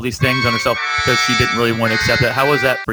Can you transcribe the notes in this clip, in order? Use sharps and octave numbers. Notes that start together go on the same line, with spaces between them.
G3 G4 C5 C#6
E4 A4 E5 F#5 A#5 D6
F#4 G#4 A4 C5 D#5 F#5
G4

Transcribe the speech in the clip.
these things on herself because she didn't really want to accept it. How was that for